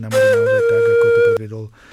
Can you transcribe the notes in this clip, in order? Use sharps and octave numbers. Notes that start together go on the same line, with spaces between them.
C5
A#4
C5
A#4